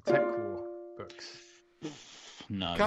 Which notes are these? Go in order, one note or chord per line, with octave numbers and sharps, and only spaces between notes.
F4 D5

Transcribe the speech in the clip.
TekWar books? No, Come